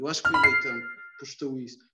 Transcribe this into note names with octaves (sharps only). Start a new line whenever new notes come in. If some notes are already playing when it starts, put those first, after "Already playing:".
F6
B5
C7